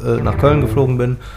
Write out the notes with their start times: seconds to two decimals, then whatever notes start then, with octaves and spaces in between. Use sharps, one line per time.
0.18 D3
0.25 E2
0.31 G3
0.38 F2
0.45 A2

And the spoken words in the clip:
äh, nach Köln geflogen bin